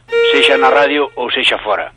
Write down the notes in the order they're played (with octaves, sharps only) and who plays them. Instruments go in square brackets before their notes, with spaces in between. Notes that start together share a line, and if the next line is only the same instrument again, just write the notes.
[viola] A#4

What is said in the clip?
sexa na radio ou sexa fora.